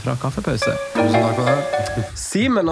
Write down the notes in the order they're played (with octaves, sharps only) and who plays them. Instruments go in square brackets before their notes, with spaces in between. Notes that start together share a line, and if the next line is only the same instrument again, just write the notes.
[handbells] C#5 D6 D7
A#3 D#4 E4 A#4 D5 G5
F#4 D5 E5 F5 G5 G#5
C#5 D5 F5 D6
D5 F#5
G#6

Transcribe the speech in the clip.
fra kaffepause. Tusen takk for det. Simen